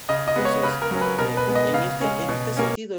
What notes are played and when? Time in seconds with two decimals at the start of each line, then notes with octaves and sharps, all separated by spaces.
0.09 C#3 D#5
0.28 D#5
0.36 G#3 B3
0.45 C#5
0.63 C#3 B4
0.82 A#4
0.91 F#3 C#4
1.01 B4
1.18 B2 A#4
1.37 B4
1.46 G#3 B3
1.55 D#5
1.73 C#3 F5
2.01 G#3 C#4
2.28 B2
2.57 A#3 C#4